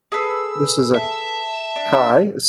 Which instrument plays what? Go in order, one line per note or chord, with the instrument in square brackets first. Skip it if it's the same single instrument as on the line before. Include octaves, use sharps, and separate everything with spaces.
[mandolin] G#4 A4 B4 [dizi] E6
[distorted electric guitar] E5 [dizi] A5
[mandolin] D4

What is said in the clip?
this is a Chi,